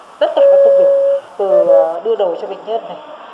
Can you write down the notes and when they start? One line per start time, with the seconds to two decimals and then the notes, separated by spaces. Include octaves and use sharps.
0.37 C#5
1.49 D5
1.67 C#5